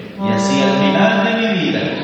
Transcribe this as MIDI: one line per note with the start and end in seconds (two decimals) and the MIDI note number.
0.12 1.41 55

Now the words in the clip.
Y así al final de mi vida